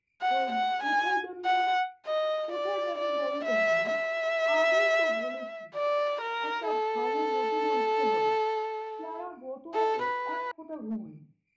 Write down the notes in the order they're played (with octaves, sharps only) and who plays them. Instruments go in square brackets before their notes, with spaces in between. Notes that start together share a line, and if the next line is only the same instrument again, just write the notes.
[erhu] F#5
F#5
G#5
F#5
D#5
D5
D5
E5
E5
D5
A#4
A4
A4
B4